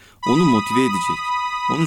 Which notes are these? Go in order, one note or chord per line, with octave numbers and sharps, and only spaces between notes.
B5 D#6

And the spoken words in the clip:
Onu motive edecek, onu